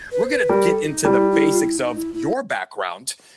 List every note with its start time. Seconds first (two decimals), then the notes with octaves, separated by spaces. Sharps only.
0.12 B4
0.23 C5
0.31 B4
0.49 G3 A#4
0.68 A4
0.85 D#4
1.04 G3 E4 F4
1.31 E4
1.52 F4
1.60 E4
1.78 D#4
1.96 E4
2.14 E4